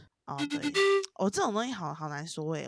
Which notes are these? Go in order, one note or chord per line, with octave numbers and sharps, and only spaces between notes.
D4
D4
D4
G4